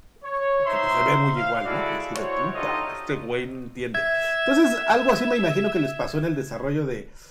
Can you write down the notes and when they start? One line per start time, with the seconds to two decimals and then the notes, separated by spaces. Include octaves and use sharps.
0.24 C#5
0.66 D#4 C5 E5 A#5 C6
1.36 F5
1.65 G#3 E4 F#4 A4 D5
2.15 E4 F#4 C5 C#5
2.55 D4 D#4 F4 G4 A4 D#5
3.95 E5 G#6